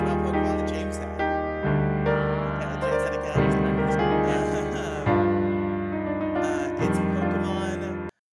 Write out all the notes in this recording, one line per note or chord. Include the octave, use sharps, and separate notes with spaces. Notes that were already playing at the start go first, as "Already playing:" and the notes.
Already playing: D#2 D#3 G3 F4 G#4
D#4 G4
D#4 G4
D2 D3 G3
A#4 D5
C5
A#4 D5
D2 C3 D#3 G3
G4 A#4
G4 A#4
F4 G#4
D#4
G2 F3 D4 F4
D#4
D4
D#4
D4 F4
F2 D#3 G3
D4 F4